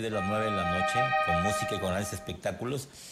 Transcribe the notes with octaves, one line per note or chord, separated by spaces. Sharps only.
D#5 G5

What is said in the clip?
de las 9 de la noche, con música y con grandes espectáculos.